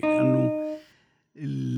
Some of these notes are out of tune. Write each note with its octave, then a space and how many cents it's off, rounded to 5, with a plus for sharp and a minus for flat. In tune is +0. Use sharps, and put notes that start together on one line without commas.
D#4 -20